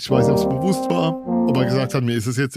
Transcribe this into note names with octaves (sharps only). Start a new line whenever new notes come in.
D#2 D#3 G3 A#3
C4
F2 F3 A#3
G3